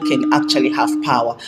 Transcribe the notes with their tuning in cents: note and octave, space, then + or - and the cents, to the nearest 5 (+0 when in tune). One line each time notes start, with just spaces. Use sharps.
D#4 -45